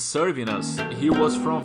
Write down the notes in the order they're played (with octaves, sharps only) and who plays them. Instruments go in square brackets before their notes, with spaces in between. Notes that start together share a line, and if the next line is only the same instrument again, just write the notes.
[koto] D5
[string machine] D#3 A#3 [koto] C#4 A5
[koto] B2 A3 G4 [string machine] F#3
[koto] A2 C4 A#4 [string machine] G#3 F#4 G5 [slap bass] B3